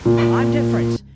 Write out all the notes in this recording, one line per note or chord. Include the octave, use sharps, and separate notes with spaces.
A#2